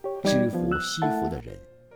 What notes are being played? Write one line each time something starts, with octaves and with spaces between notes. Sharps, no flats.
G4 C#5
E2 G3 D#4 D5 G#6
F3 B3
E6 F#6
A3 E4 A4 E5 F#5 A5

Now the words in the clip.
知福惜福的人。